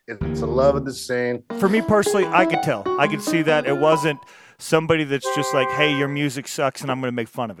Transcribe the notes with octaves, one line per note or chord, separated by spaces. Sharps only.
D2 E3 A#3 G4
A#3
E4
G#4
E3
E4
F#5
F#4
G#3
D#4
B3
F4
B5
G4 C5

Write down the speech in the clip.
It's a love of the scene. For me personally, I could tell. I could see that it wasn't somebody that's just like, "Hey, your music sucks," and I'm going to make fun of